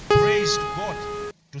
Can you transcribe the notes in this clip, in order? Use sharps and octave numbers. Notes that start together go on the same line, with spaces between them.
G#4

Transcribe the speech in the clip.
prays to God to